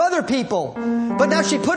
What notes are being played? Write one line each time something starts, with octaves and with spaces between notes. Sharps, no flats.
A#3
G3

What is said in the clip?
other people but now she put